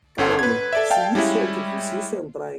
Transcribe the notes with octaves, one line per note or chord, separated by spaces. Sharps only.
G1 C#4 A4 F#5 C6
B4 G#6
A4 D5 E5
F5 G5 A5
G3 G#3 C#4 E4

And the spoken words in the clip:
Caramba, se isso é o que se isso é entrar